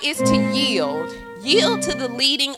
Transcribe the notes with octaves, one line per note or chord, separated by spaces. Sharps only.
A#2 G#3 C4 C5
A#4
C3 G3 C4 D5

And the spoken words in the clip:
is to yield. Yield to the leading